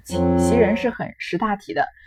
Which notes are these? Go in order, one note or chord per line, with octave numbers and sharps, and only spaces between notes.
F2 F#3 C4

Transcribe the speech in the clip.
袭袭人是很识大体的。